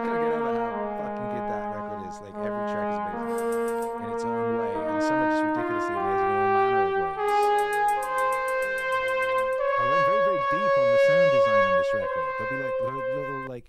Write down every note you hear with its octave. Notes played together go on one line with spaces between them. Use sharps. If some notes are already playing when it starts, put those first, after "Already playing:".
Already playing: A#3
A#3
G#3
G#3
A#3
A#3
D#4
F4
G4
G#4
C5
C#5
C#5
C5
C5